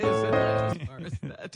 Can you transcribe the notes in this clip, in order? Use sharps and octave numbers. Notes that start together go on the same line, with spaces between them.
A2 A4 C#5
A2 C5 D#5